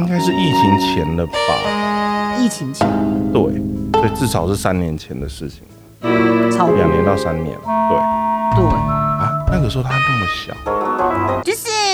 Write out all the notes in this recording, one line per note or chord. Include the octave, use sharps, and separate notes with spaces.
F#2 A#5
A#4 D5
G#3 D#5
D#1 G#2 C3 E3 F5
A4
A#2 F#3 E4 F#4 D5
C#2 G4 G#4 C5
A3 A#5
A1
D3
E6
C#3 D#5
D#5
G#2 A4 A#4 C#5
F#3 B3
F3 F#3 G#5
E4
C3 B4 D#5 D#6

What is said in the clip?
应该是疫情前了吧？疫情前。对，所以至少是三年前的事情。了，超两年到三年，对，对。啊，那个时候他那么小，哦，就是